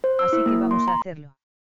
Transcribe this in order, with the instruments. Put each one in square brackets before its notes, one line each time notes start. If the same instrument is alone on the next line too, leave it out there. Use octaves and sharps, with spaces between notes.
[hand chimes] C5
E6
E4
A#3
C6
A#5